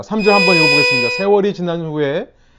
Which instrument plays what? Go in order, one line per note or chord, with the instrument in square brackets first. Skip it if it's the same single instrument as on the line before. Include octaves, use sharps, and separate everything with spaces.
[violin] B4 D#7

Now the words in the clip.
3절 한번 읽어보겠습니다. 세월이 지난 후에